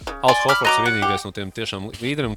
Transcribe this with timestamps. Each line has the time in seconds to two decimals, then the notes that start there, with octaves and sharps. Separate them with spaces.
0.07 C#3
0.28 D5 G#5 C6
0.48 B5 D6 F6
0.65 F#3 D#5 A#5 D6
0.86 F#5
1.02 G4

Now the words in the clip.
Alans Horfords ir vienīgais no tiem tiešām līderiem.